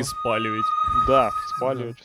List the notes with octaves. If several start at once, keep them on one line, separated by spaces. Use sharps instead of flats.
D#6